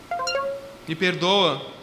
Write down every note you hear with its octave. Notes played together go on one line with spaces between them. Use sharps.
F5
C5
F6
C#5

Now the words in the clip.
Me perdoa